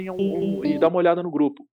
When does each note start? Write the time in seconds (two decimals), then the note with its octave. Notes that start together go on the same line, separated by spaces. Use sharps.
0.19 G3
0.42 G3
0.65 D4